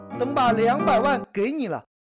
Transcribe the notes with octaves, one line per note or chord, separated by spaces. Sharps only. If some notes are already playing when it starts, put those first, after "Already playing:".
Already playing: G2 D#4
A#2 A#3 C#4
C#3 G#3 C#4
G#2 G3 A#3 G4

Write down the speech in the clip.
等把两百万给你了，